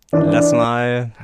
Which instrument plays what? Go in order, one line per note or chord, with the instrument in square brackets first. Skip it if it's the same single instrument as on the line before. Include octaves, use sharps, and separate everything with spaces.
[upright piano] E3 D4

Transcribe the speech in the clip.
lass mal.